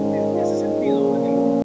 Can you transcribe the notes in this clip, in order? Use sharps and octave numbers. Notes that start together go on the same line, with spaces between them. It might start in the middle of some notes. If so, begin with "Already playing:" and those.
Already playing: G#2 D#3 G#3 C#4
F4
A#2 F3 C#4 G#4